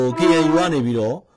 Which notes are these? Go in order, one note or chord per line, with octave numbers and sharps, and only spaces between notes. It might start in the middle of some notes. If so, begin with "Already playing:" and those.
E4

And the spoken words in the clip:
KNU ကနေပြီးတော့